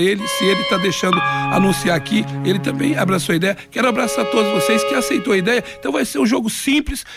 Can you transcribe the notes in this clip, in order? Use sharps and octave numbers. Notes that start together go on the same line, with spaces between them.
C#5 C6
C#3 G#5 D6
G#4 C#5